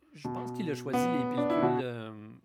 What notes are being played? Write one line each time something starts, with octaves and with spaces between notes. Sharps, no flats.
B2
B3
D4
E4
B2 F#4